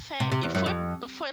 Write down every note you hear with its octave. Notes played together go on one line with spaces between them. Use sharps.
C3
C3
E2
F#2
F2